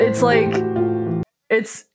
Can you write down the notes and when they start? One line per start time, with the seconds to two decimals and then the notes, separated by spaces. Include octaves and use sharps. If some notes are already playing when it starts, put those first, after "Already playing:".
Already playing: A2 C5
0.17 E3
0.31 G4
0.46 A2
0.54 F#4
0.76 A2 F4
1.06 E3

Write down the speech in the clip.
it's like it's